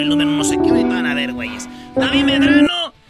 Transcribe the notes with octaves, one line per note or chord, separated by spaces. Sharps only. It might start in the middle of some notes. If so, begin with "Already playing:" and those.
Already playing: D4
G4
F#4
E4
B3
C4
C#4
C#4
D4